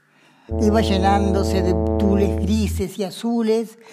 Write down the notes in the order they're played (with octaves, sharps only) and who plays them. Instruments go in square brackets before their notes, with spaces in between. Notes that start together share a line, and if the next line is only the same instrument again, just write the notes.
[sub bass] E2 [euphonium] A2